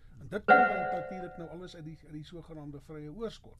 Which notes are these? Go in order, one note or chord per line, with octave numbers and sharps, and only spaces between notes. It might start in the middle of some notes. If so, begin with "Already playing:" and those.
B4 C5 D5 E5 F#5